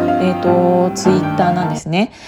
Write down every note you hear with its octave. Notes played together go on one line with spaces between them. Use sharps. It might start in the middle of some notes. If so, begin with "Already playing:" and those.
Already playing: G2 F3 C4 F4 D#5
F5
G5
A2 G3 C4 F4
G2 D#3 A3 D4 A5
G5
F5
D#3 A#3 A5